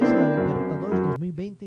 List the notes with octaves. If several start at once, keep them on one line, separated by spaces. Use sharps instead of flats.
B3 C4 D4 E4 A#4
F#2
F#2